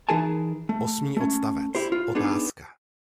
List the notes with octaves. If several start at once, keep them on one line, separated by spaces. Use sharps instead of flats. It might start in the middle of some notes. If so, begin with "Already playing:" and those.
E3 D#4 G#4 A#4 G#5 A5
A3
A3 C#4
E4 G4 C5
F4
B3 D4 D#4 G#4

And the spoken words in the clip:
Osmý odstavec. Otázka.